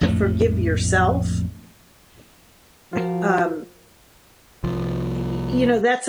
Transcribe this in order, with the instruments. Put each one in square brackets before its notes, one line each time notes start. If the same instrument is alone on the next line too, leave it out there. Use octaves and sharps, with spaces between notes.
[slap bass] A#1 F2 A2 A3
[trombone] F3 [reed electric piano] F4 F#4 A#4
[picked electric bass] C2 F3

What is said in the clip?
to forgive yourself. Um, you know, that's